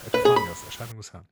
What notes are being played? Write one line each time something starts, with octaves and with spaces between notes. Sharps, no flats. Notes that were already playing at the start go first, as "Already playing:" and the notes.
B4
G#4
B5